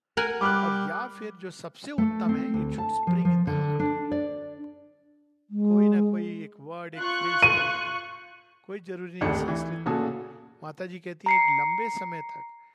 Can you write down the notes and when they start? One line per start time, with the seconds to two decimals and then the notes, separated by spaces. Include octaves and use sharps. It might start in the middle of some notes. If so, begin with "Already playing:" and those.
0.17 A#4 F#5 G#5
0.41 G3 D6 F6 F#6
1.98 A3
2.29 C4
2.54 D2
2.78 A5
3.07 F3
3.25 F3
3.47 D3
3.80 D4
4.11 D5
5.50 G#3
7.00 F4 C#6 F#6
7.43 D#7
9.21 D#1 G#1 D2 D#3 D4 C#7
9.48 E3
9.86 A#2 C#3 F#4 G#4 A4
11.26 A#5 C7 C#7